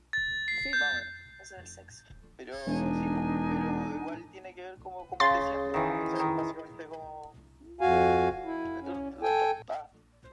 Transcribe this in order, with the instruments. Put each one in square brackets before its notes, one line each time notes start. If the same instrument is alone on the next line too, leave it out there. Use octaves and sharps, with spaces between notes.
[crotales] A6
C7
G6
[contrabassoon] E1 [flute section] D4 D#4 G#5
[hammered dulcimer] C#3 [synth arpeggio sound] C6 A6
[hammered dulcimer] D#3 E3
D#3
[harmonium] F2 F#4 F5 G#5
E4
C#4
A4 G5 G#5